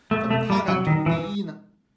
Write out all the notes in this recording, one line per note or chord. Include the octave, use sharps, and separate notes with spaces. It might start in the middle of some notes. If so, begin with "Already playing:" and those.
A3
A3
G3
F#3
D#3
E3